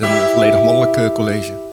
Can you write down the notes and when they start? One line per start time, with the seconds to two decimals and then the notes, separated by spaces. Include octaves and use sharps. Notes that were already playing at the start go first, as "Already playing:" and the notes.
0.03 E4 G4 E5